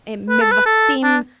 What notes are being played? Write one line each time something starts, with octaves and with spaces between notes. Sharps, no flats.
B4
A4
B4
A4
D4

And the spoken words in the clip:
מווסתים